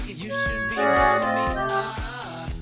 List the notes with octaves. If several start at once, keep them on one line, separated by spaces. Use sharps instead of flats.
C#5
A2 C#4 F#4 G#4 D5 F#5
C4 F4 D#5
A3 G4 G6